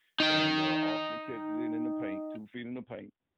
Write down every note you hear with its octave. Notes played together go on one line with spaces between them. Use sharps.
D#4 G5